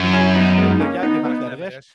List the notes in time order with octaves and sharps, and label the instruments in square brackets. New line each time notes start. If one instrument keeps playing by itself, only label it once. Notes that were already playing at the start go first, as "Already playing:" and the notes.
Already playing: [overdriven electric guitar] F#2
[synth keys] C#4 E4
B3 D#4
G#3 B3
D#4
A#3 C#4
B3 D#4
B3 D#4